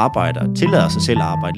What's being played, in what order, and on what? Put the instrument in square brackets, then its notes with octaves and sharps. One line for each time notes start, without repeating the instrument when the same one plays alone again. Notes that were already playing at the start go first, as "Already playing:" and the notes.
Already playing: [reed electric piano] A5
B2
G3
E3 B5
F#2
D#3 A5